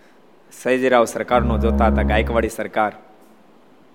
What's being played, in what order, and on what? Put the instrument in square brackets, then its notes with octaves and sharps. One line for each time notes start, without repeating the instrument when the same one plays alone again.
[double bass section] C#2